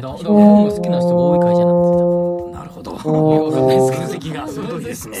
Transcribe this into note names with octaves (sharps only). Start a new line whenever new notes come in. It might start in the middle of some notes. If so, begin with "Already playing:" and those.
G#3
F3
D#3
C3